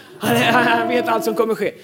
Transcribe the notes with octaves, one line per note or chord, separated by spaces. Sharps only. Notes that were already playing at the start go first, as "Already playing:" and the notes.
A#2 C#3 D#5
A#3 D4 E4 F4 E5 F5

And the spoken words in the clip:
Han, han, han, vet allt som kommer ske.